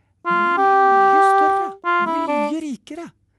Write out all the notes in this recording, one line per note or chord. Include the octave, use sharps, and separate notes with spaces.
F4
G4
F4
E4
D4